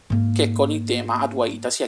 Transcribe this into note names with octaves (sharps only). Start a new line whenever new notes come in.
G#2 A#3